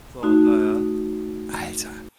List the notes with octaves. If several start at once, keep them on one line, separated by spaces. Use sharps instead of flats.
A3 D#4 F#4